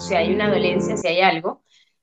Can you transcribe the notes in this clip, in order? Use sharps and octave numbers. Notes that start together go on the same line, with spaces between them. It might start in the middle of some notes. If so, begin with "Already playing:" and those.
Already playing: F2
F4
G#3
B3
C4
D3
G#4
G4
F3 F4